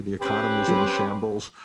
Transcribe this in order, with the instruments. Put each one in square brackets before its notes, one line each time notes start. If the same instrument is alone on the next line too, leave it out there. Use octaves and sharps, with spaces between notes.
[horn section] C4 C#4 G4 B4